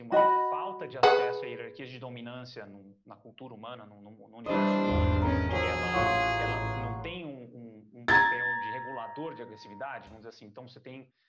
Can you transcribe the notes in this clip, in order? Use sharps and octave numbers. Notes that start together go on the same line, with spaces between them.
F#4 D#5 G#5 B5
G#4 B4 F#5
E3 G3 D4 C5 D#5
G#1 E2 G2
B3 C#4 A#4
F3 F#3 G#4 E6
A1 F4 C#5 F#5
A#5 G#6 A6